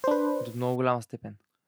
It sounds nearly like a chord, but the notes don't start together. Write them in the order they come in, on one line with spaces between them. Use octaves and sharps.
C5 D4 B4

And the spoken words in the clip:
До много голяма степен.